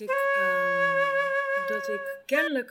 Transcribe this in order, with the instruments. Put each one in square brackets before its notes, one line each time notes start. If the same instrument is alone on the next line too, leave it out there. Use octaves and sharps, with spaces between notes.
[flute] C5
C#5
D5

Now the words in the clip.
ik, um, dat ik kennelijk